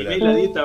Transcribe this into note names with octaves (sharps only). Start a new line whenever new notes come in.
A3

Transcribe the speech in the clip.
El anime y la dieta